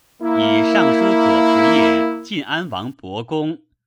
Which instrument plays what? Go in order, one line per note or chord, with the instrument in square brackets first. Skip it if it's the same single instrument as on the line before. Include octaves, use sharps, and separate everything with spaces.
[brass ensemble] A#3 E4